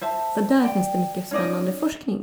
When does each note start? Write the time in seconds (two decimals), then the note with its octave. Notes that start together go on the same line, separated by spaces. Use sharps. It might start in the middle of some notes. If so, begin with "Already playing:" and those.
0.01 C5 E5 A5
0.63 D5 G5
1.31 C#4 D#4 D5 D#5